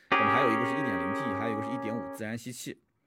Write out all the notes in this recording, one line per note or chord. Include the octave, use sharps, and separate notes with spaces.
C#4 G4 G#4 A#4